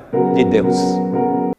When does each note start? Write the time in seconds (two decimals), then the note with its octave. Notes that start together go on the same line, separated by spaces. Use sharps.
0.12 C#3 F#3 B3 F#4 A#4
0.62 C#3 F#3 B3 F#4 A#4
1.12 C#3 F#3 B3 F#4 A#4